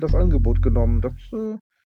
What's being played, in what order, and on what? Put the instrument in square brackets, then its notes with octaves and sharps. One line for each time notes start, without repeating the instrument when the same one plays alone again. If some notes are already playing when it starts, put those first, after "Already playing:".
[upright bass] F1